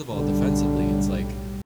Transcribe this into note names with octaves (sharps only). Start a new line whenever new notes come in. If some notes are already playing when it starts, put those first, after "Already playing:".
B1 A2 D3 G3